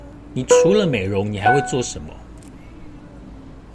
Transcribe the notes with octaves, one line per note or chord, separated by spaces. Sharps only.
B4
F#5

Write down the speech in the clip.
你除了美容，你还会做什么？”